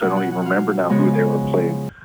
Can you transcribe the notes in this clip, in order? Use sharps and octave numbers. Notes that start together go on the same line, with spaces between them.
B2 F#3 B3 F#5
F#5
F#5
F5 F#5
C#3 F3 G#3 B3